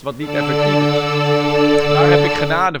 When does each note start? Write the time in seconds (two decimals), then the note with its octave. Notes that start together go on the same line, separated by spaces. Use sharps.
0.17 D3 A4 D5 E6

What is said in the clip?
wat niet effectief is? Waar heb ik genade